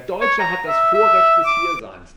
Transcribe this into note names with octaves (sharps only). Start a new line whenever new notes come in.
C#5
A#5
E5
E5
D6